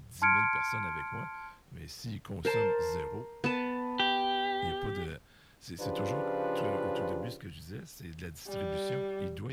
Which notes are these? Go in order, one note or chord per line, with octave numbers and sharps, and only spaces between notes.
A5 C6 F6 G#6 C#7 D7
A#4 C5 A5
B3 A5
G4
C#3 F3 D4 F4 G4 B4
G3